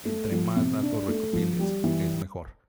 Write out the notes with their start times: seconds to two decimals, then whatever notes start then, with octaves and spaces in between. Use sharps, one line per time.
0.05 A3
0.32 F3
0.56 C3
0.82 D4
1.08 A3
1.33 F3
1.59 G3
1.84 E3